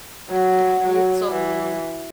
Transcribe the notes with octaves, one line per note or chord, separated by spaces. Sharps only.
F#3
F#3
E3